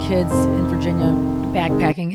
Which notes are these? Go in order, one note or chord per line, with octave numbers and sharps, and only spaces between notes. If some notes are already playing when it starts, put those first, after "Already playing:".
Already playing: F2 C3 D#3
F2 C3 D#3 C5
F2 C3 D#3
C3 D#3 G#3